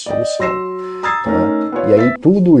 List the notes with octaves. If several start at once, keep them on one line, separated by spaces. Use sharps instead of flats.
D5 D#5 G5
F#3 C6 E6 A#6 C7 E7
A#5 D#6 E6 G#6 A6 C7
A3 C#4 D#4 A#4
B3 F4 C#5
E5 A6 B6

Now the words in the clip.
solução, tá? E aí tudo